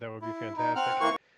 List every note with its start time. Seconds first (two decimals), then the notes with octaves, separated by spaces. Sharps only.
0.22 E4
0.57 D#4
0.76 C4 F#5 F6
1.01 E3 A#3 C#6